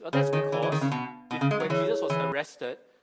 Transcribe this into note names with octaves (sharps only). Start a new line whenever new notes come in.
C#3 G#4 C#5 G#5
D#3
E3
E3
D#3
C#3
B2
B2
C#3
G#3
F#3
E3 E4 G#4 C#5
E3